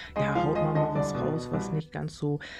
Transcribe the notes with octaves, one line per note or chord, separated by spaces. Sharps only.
G#3 D#5
F3 F5
G#3 D#5
D3 D#5
C2 D5
B2
B2
C2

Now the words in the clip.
ja haut man mal was raus, was nicht ganz so